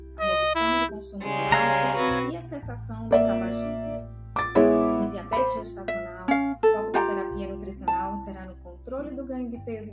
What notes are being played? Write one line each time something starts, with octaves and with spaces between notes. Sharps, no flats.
D#5
E4
C#3 G3 G#3
C#5 F5 A#5
C4 F#4 B4
A#3 D5 E5
D6 A6
G#3 B3 E4 G#4 C#5 E5
C5 B5
E5
C#4 F5
A4
F4 G4 G5 A#5
A5